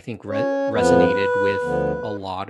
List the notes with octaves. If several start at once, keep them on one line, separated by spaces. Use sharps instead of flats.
C#4 C#5
F2 F3 B3 B4
D2 D3 F3 B3